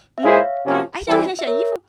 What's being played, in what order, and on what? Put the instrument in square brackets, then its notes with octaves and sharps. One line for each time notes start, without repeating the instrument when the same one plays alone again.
[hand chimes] E5
[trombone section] A#2 G#3 E4 G#4 C5 [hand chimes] C#5 F5
[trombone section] C3 F3 A#3 C#4
E3 G3 C4 E4
[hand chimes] E5
A#4 C#5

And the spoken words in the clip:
嗯，看像不哎对呀像小姨夫？